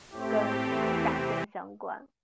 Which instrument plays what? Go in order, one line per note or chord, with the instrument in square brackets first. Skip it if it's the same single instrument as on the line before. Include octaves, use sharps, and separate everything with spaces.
[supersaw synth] A2 A3 C4 G4
E2 E3 A3 C4
C3 E3 C4